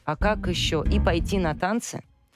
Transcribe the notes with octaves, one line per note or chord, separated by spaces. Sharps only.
G3
A#1
F#2
C#2
A1
F2
A#3
E3